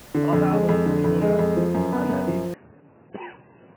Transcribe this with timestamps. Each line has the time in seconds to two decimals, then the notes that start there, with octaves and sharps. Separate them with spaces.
0.14 D3
0.33 F2
0.51 G#3
0.69 F2
0.86 D3
1.04 F2
1.22 G#3
1.39 F2
1.57 F3
1.75 F#2
1.92 B3
2.10 F#2
2.27 F3